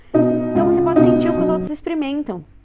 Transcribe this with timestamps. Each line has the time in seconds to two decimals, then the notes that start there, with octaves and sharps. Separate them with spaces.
0.14 B2 D#4
0.55 C#2 F4
0.96 B2 D#4
1.38 F#3